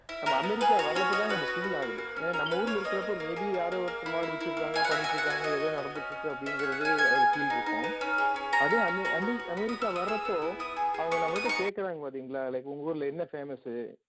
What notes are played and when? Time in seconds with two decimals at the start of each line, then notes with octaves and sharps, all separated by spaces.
0.09 E4
0.26 B3 A#4
0.43 B3
0.61 G#4 B4
0.79 F#4 C#5
0.95 C#4 C#5
1.12 F#4 D#5
1.29 F#4 B4
1.48 F#4
1.64 F#4
1.82 A#3
1.98 A#3
2.16 C#4
2.33 C#4 A#4
2.51 C#4 B4
2.67 A#3 C#5
2.84 A#3 D#5
3.02 A#3
3.20 A#3
3.36 G#4
3.54 A#3
3.72 A#3
3.88 A#3
4.06 E4
4.23 E4
4.40 E4
4.57 A#3
4.74 A#3 G#5
4.84 F#5
4.91 F#4 E5
5.04 G#5
5.09 B3
5.18 F#5
5.27 F#4 G#5
5.44 F#4 D#5
5.60 F#4
5.78 B3
5.95 C#4
6.12 C#4
6.30 C#4
6.46 C#4 E5
6.59 F#5
6.63 G#4
6.72 F#5
6.81 C#4 G#5
6.98 B3 G#5
7.15 G#4
7.33 B3
7.50 D#4
7.66 D#4
7.84 B3
8.01 C#4
8.18 G#4
8.36 C#4
8.52 C#4 A#5
8.70 C#4
8.88 C#4
9.05 F#4 A#5
9.22 B3
9.40 F#4
9.57 B3 B5
9.69 D#6
9.73 B3
9.82 E6
9.90 B3
9.96 D#6
10.07 G#4 E6
10.25 B3
10.42 E4
10.59 B3 D#6
10.76 G#4
10.94 G#4
11.11 B3 C#6
11.28 B3
11.36 D#6
11.45 D#4 C#6